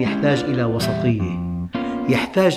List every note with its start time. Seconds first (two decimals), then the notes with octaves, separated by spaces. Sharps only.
0.06 G#3 C#4 E4 G4
0.30 F4 B4 D5
0.80 E2 A#2 G3 G4 E5
1.20 F2
1.75 A#3 B3 C#4 F4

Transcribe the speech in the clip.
يحتاج إلى وسطية يحتاج